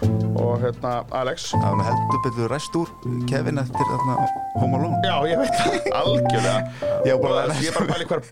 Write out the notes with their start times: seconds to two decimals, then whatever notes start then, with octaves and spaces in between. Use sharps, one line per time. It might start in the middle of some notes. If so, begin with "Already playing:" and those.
0.02 A2 F3
1.53 A2 E3 A5
1.73 B5
1.91 A5
2.10 C6
3.05 B2
3.75 A5
3.80 B5
3.99 B5
4.17 G5
4.36 G5
4.55 A2 F5
4.60 F3
4.92 F5
5.31 E5
5.49 F5
5.69 D5
5.88 C5
6.06 B2 D5
6.25 G5
6.44 E5
6.82 D5
7.01 C5
7.19 B4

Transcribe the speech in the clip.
og hérna, Alex. Það var nú heldur betur ræst úr Kevin eftir þarna Home Alone. Já, ég veit það, algjörlega. Bara- Ég er bara að pæla hvað er.